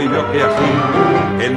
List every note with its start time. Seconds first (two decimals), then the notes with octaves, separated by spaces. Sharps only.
0.06 E6
0.40 E5 C6 E6
0.57 A1
0.74 C#3 D6
0.92 C#3 E3 F4 G4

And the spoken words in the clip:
y veo que así, en